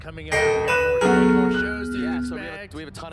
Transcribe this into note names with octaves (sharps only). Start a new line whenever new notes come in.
D#1 A4 D#5 G5 A#6 C7
B4 F#6 D#7 E7
F#3 A3 B3 F#4 G#4 F6
F#6